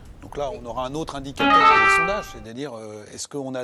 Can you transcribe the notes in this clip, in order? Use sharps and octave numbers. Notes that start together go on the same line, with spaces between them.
C#4
D#5
A4
G4